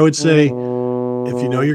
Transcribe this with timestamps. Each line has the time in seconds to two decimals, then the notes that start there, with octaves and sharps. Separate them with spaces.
0.19 D3
0.47 B2
1.32 B2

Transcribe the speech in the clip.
would say if you know you're